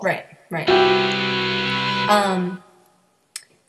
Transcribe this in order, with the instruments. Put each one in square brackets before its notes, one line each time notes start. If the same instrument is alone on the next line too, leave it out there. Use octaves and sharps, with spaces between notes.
[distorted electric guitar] C2 [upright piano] E4 G4 [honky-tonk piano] F#4 [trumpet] B4